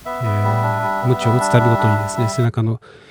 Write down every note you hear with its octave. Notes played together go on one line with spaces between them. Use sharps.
B3 E5
B3
G3
D4
G3
B3
G3
D4
G3
D4
G3
G3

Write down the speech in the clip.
えー、ムチを打つたびごとにですね、背中の